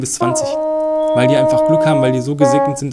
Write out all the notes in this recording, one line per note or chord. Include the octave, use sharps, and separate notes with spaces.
F4
D#4
C#4
D#4
C#4